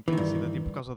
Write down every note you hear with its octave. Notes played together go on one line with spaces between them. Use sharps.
G2 D#3 E3